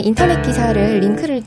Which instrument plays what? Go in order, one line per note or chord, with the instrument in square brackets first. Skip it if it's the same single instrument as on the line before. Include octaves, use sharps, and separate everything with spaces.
[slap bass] C#2 [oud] D3 E3 A#4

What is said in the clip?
인터넷 기사를 링크를